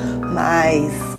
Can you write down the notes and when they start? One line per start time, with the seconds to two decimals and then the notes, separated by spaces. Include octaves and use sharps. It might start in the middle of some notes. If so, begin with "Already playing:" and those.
Already playing: C2 B2 G#3 B3
0.23 D#6
0.62 C#2 B2 G3 C4
1.01 D6